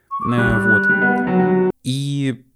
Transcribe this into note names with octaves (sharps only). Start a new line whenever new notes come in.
C#6
D6
E6
G3 F#6
G3
B3
F#3
F#3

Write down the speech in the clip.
э, вот. И